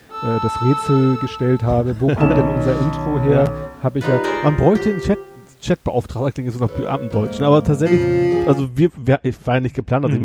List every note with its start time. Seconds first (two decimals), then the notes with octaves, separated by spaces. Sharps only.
0.11 A4 E6
2.17 B1 D#3 C#4 E7
4.01 G3 D#4 F4 B4
4.24 G#4 A#4 C5 D5 G5
4.75 G4
6.68 A4 B4 C#5
7.10 G#2 A#3
7.86 F2 A#2 C#3 F3
8.31 G#4 D5 G#5